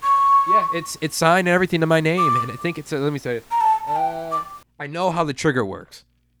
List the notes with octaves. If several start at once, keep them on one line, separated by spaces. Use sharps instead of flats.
C#6
D6
A#5
A5
A5
G5
D6